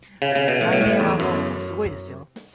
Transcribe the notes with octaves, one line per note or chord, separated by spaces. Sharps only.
C#3
C#3
B2
A2
B2
A2
E2
F#2